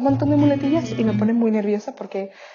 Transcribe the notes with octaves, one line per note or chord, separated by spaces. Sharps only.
A#2
A#2
B2 C#4
B2
B3
B2
A3
B2
A#2 G#3